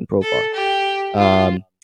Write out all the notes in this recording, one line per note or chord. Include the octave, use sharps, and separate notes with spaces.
A4
G4
F4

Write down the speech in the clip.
and Profar. Um,